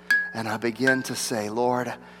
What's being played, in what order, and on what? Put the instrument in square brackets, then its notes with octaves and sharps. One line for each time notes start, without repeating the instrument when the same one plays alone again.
[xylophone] G#6
G6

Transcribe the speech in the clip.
and I begin to say, Lord,